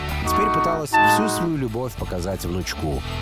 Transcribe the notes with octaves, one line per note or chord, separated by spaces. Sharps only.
A3 D#4 F#4 C#6
G#3 D#4 F#4 A5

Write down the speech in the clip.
Теперь пыталась всю свою любовь показать внучку.